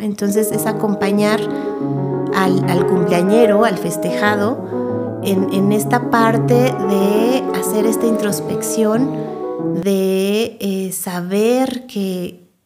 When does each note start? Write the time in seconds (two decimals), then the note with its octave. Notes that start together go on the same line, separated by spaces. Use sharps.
0.19 D#4
0.35 G#4
0.51 D#3
0.67 G#3
0.83 D#4
1.01 G#4
1.17 D#3
1.32 G#3
1.49 C#4
1.65 G#4
1.80 C#3
1.97 F#3
2.13 C#4
2.30 G#4
2.46 C#3
2.63 F#3
2.78 G#4
2.95 G#3
3.10 G#3
3.27 D#4
3.43 G#4
3.59 G#3
3.76 G#3
3.91 D#4
4.08 B3
4.25 A2
4.41 A2
4.57 F#3
4.72 B3
4.89 A2
5.06 A2
5.22 F#3
5.37 C#4
5.54 C#3
5.70 C#3
5.86 G#3
6.02 C#4
6.19 C#3
6.36 C#3
6.52 G#3
6.67 F#4
6.83 A4
7.00 F#3
7.16 C#4
7.33 F#4
7.48 A4
7.65 F#3
7.82 C#4
7.97 D#4
8.13 A4
8.29 D#3
8.46 A3
8.61 D#4
8.78 A4
8.95 D#3
9.11 A3
9.27 F#4
9.43 B4
9.59 E3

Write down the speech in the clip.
Entonces es acompañar al, cumpleañero, al festejado, en, esta parte de hacer esta introspección, de eh, saber que